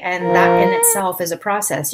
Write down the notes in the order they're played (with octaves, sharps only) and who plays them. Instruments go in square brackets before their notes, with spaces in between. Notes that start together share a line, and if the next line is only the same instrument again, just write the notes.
[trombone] F3 [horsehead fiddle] A#4